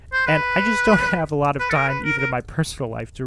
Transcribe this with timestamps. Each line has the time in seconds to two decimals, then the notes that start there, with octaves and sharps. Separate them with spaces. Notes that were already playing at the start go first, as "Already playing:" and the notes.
0.13 C5
0.27 B4
1.60 B4
1.70 A4
1.74 A#4
1.88 B4
2.04 A#4
2.18 A#4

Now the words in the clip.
And I just don't have a lot of time, even in my personal life, to